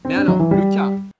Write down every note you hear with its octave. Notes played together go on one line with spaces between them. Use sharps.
C4
D4
F#3
E3
G3